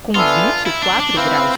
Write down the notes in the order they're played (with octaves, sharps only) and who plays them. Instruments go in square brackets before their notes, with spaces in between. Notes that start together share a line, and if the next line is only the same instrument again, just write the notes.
[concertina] B3 D4 A4 E5 G#5 [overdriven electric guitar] F4
[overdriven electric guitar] E4
D4
D4
[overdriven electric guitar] C4 [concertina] E4 B4 F5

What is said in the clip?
com 24 graus.